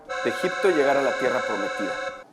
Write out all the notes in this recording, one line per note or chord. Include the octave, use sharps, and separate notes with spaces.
C5 C#5 F#5 E6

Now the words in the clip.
de Egipto y llegar a la tierra prometida.